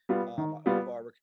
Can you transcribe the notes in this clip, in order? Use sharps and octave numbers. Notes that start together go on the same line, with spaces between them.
G3 B3 F4
D#3
G3 B3 F4